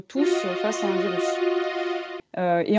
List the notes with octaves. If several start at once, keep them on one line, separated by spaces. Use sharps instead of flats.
F4 F#4 D#5